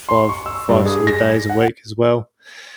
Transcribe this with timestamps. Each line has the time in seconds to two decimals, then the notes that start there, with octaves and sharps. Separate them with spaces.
0.09 C6
0.29 C#6
0.46 E6
0.69 G2
0.85 G#4
1.07 A#6
1.50 F#5